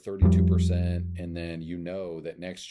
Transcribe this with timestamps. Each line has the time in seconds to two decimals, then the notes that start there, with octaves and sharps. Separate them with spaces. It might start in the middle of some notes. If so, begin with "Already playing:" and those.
0.22 F2 F3 G3